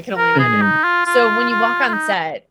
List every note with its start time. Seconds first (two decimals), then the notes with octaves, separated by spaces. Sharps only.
0.17 A#4
0.39 G#4
0.61 D#4
0.84 F4
1.06 F4
1.50 F4
1.88 F4
1.93 D#4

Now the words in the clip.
can only imagine. Mhm. So when you walk on set